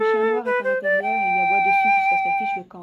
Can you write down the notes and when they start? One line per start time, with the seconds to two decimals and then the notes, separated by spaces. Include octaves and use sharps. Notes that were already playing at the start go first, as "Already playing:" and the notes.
Already playing: A4
0.45 B4
0.64 C5
0.83 D5
1.02 G5